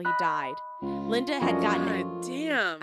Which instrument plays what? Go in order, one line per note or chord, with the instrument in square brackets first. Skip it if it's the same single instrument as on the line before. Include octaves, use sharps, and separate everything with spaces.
[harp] D#5 B5 F#6
[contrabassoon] C#2 [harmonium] F4
[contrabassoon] F#2 [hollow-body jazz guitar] F3 A3 D4 [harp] C#4 A#4 D#5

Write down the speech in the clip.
he died. Linda had gotten God damn.